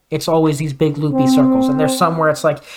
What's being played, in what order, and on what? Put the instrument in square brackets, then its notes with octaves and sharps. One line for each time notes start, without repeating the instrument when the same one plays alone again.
[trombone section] C4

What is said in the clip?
It's always these big loopy circles, and there's some where it's like